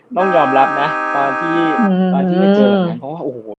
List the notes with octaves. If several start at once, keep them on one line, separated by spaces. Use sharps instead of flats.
C4 D#4 G4 G#5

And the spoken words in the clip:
ต้องยอมรับนะตอนที่อืมตอนที่ไปเจอแบบนั้นเพราะว่าโอ้โห